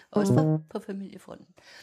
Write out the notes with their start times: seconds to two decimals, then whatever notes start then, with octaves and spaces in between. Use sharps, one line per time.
0.16 G#3
0.23 G3
0.30 B2
0.37 D#3